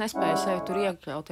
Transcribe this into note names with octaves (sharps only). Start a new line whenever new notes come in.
G3 G#3 C#4 E4 F#5
E4 C#5
E2 D3
D4 D#5 F5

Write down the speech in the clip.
nespēju sevi tur iekļaut,